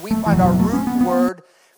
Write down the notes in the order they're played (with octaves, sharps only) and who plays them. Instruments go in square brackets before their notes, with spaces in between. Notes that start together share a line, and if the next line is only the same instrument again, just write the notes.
[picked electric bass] A3
E3
F#1 E2 B2 F#3
F#3
A3
C#4
B3
B3